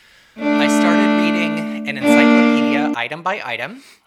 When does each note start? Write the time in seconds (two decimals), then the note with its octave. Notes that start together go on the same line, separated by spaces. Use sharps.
0.39 A3 D4
2.02 A#3 D4